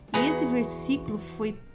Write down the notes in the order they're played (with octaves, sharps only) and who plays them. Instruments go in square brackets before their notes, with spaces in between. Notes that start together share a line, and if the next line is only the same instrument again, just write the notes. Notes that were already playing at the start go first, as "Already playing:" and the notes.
[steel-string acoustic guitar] E2 F#4 A#5 [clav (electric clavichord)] G#4 B4 G#5